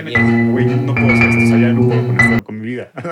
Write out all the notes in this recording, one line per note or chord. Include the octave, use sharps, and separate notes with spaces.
A#2 B6
B2
A#2 D7
C#7
D7
A#2
B2
A#2 B6